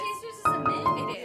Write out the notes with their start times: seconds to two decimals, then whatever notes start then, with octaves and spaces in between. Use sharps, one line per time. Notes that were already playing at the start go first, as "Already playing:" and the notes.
Already playing: C6
0.45 D#6
0.66 D#6
0.86 C6